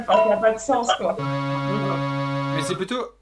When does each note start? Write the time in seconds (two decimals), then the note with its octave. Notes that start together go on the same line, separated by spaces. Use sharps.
0.14 E5 B5
1.18 C#3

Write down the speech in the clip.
Enfin, ça n'a pas de sens, quoi. Mhm. Mais c'est plutôt.